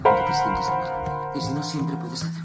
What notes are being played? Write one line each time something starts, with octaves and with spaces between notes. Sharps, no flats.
A#4 C5 F5 F#5 B5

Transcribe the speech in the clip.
con que te sientes a Margaret. Y si no, siempre puedes hacer